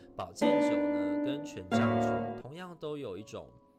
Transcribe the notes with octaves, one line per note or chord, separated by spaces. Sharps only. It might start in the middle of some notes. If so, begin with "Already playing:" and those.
B3 D4 D#4
D2 A2 A#3 E4 F#4 F5